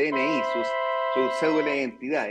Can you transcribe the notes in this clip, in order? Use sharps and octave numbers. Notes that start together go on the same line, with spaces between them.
C5 E5 B5 C6